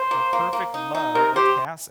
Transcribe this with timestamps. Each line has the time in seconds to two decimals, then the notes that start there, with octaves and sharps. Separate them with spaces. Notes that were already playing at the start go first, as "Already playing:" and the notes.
Already playing: C5
0.11 A#3
0.33 A#3
0.53 A#3
0.74 D#4
0.95 D#4
1.15 C3 A#4
1.36 G4 C5